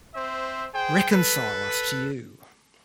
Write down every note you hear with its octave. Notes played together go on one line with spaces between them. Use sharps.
C4 C5 E5
G#4 C5 G5
A4 B4